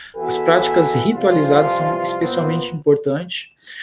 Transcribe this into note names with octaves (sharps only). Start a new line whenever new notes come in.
E2 F#4 A4 B4 E5 G#5
C2 E3 F3 F4
A#2 B3 C4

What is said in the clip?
As práticas ritualizadas são especialmente importantes